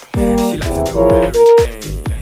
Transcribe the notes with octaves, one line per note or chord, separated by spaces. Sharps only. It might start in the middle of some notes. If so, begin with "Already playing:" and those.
G3 A#3
E2 C3 E4
F3 E4 G#4 A#4 C#5
A#4